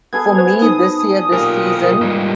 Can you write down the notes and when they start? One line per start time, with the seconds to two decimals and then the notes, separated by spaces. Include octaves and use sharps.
0.13 B3 G#4 A4 G#6
0.38 C5
0.62 D#4 D#6
1.33 B1 A#2 G4 A#4 G#5
2.01 G#2 G3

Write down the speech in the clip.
for me this year, this season,